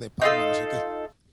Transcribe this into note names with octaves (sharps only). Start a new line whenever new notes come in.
D#4 F4 A4